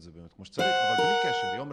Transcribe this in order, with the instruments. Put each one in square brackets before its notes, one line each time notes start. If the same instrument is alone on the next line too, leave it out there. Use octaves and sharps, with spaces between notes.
[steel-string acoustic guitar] C5 [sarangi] F#5
[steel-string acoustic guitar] A#4